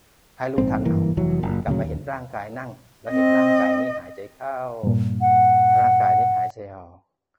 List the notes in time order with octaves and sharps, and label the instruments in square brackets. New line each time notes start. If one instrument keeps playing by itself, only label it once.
[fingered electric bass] A#1 G#2 C4
F#1 G2 E3 A#3
F1 F2 E3 F#3
F#1 A#2
D2 A#2 C#3 F#3
D#2
[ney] C4 [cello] D#5
[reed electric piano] G2 A#2
[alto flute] F#5